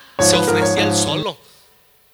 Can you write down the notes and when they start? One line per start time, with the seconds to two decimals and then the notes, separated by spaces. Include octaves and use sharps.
0.19 G#2 F3 C#5
0.33 B4
0.47 G#2 F3 A#4
0.62 C#5
0.77 G#2 F3 C#5
1.07 D#3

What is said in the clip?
Se ofrecía él solo.